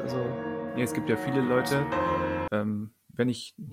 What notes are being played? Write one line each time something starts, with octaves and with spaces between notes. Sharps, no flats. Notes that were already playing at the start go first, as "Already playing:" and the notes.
Already playing: F#1 C#5
A#3
D#3
A#3
A#3
D#3
D#3
F#3
D#2
F#3
D#2
D#3
F2 C5
D#3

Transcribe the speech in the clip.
Also ja, es gibt ja viele Leute, ähm, wenn ich